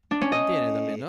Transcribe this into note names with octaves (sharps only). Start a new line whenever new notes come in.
D4
C#4
D#5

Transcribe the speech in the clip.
mantiene también, Eh, ¿no?